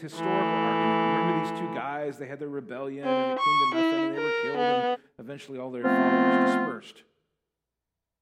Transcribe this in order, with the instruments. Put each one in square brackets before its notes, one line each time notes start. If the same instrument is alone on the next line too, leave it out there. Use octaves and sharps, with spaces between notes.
[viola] E3 A3
[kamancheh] C4
C#6
E4
A#4
B3
[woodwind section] F3 A3 B3 C4 F4